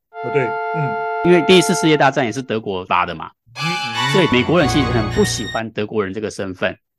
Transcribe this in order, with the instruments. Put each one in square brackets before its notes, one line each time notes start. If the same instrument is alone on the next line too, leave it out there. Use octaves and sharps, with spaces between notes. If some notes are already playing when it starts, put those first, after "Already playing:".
[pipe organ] A4 F5
[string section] G#5 D6 E6 F#6 G6
A5 B5 C#6 F#6 A6 A#6
F#2 E3
A#1 F2 G#4 F#5 C#6
A#6